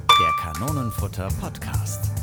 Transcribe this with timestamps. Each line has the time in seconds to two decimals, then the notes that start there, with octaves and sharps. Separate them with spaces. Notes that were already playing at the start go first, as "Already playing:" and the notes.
0.09 D6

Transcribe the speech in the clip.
der Kanonenfutter Podcast.